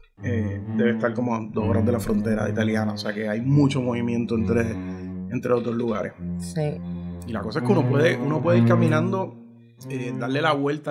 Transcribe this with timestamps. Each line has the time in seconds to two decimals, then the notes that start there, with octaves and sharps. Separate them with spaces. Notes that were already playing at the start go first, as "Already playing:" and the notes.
0.21 G2
0.67 A2
1.59 G2
2.04 G#2
3.42 G2
4.33 F#2
6.16 F2
6.61 F2
7.53 B2
8.44 A#2
9.81 C3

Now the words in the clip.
eh, debe estar como a dos horas de la frontera italiana, o sea que hay mucho movimiento entre, entre los dos lugares. Sí. Y la cosa es que uno puede, uno puede ir caminando, eh, darle la vuelta